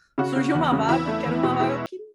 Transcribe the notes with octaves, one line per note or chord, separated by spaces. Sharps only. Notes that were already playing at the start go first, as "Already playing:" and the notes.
C#3 F#4
C#3
E2
C#3
E2 E4
A3
E2
B2
G#3 E4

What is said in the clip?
surgiu uma vaga, que era uma vaga que